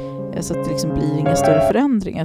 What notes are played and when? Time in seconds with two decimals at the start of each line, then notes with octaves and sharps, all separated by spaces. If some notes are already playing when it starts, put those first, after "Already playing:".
Already playing: C#3 C5
0.18 G3
0.54 C#3 C5
0.90 C#3
1.26 G2 C#5 F5
1.44 E5 G5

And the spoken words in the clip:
Eh, så att det liksom blir inga större förändringar.